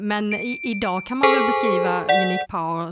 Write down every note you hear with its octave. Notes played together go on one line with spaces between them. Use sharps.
D7
G#4 A4 C5 G#5 C#6
D5 F#5 B6